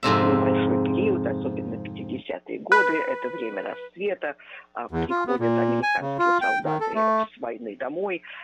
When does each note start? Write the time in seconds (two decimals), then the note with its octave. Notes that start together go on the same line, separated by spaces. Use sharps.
0.03 F2 G#2 C3 E5
2.72 B4
4.91 E2
5.10 F4
5.27 B3
5.39 A#2
5.83 G#5
6.01 C#3
6.19 F4
6.41 G5
6.64 D#3
6.80 A4
6.94 A3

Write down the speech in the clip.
небольшой период, особенно 50-е годы, это время расцвета, а, приходят американские солдаты с войны домой,